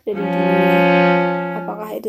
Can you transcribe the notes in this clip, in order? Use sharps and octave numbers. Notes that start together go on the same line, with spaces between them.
F3 C#4